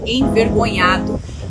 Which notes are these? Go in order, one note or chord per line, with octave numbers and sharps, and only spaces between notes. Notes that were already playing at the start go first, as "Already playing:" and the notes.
G#2 E3 G#3 B3 F4
G#2 F3 G#3 C4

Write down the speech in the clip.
Envergonhado